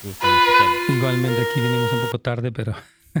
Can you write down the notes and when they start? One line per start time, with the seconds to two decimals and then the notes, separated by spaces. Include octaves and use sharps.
0.21 F4 B4
1.25 A#4
1.60 A#4